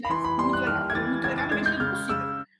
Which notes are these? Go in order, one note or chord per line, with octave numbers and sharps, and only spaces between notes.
B5
E3 C6
B5
G3 C6
F#6
D#2 F6
G#6
E3 A6
C#2 G#6
A6
G#3 G#6
G6
C#3 F6
C#3 E6